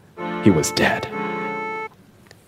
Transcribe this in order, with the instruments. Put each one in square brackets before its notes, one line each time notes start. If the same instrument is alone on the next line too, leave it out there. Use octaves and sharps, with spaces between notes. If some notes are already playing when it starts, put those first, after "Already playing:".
[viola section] F3 A3 D4 F4 [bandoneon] A4
[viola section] D3 F3 G#3 C#4 [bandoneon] A4